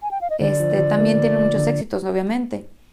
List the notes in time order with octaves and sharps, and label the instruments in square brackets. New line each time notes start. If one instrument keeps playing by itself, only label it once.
[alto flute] G#5
G5
F5
D#5
[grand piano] D3 [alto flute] D5
[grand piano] F3
D3
A#3
D3
F3
D3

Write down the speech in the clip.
este, también tienen muchos éxitos, obviamente